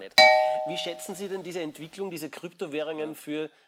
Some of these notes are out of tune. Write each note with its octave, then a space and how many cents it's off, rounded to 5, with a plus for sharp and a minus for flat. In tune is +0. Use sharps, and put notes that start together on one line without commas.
D#5 +0 F#5 +40 A5 -35